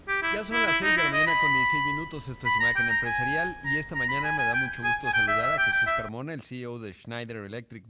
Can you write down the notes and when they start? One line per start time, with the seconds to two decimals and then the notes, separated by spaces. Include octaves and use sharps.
0.08 G4
0.23 E4
0.52 E4
0.67 E4
0.83 D#4
0.97 E4
1.13 D#5
1.27 B5
2.46 B5
2.60 A#5
2.76 G5
2.90 A#5
3.06 G#5
3.65 A#5
3.95 A#5
4.09 B5
4.24 G#5
4.39 G#5
4.54 G5
4.84 G#5
5.06 G#5
5.14 G5
5.28 E5
5.43 E5
5.58 G5
5.72 G5
5.87 E5